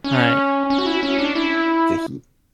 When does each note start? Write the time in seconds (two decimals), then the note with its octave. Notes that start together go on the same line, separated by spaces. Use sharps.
0.04 C#4
0.70 C#4
0.78 F#4
0.86 E4
1.03 C#4
1.18 D4
1.35 E4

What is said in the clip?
はいぜひ。